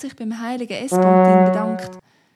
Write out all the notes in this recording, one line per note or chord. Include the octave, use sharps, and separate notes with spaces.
F#3